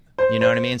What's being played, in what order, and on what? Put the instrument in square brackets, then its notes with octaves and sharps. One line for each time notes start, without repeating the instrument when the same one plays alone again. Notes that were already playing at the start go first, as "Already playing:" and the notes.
[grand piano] C5
C5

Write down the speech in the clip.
You know what I mean?